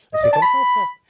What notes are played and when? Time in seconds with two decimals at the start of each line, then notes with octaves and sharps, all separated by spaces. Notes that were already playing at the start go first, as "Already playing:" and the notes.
0.14 D#5
0.23 D5
0.33 A5
0.42 B5